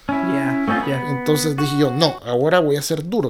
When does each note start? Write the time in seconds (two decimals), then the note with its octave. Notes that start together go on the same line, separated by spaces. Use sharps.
0.09 C#4 E4
0.68 A3 C4 C#4 D#4 F4
0.80 B3 B5
1.58 F#4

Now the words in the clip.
Ya, ya. Entonces dije yo, no, ahora voy a ser duro.